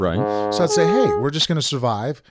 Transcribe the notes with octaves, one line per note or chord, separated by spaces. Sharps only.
G#2
G#4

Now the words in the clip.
Right. So I'd say, hey, we're just going to survive.